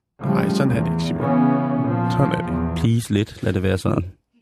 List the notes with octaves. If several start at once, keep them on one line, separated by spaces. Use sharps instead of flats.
A2 C#3 F3 G3
E2
C#3 E3 B3 C#4
A#2 F3
E2